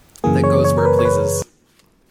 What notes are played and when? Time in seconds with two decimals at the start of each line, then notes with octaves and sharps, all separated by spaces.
0.24 F#2 C#3 E3 A#3 G#4
0.44 C#5
0.64 C#5
0.78 A#4
0.85 B4
0.99 C#5
1.05 B4